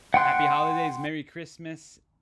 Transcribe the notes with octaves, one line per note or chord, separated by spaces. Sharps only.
F#5 G5 C6 F#6